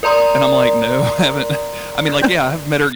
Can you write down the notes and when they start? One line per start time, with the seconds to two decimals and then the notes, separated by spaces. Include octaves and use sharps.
0.03 A#4 D5 A#5 C6 D#6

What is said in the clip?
And I'm like, "No, I haven't." I mean, like, yeah, I've met her.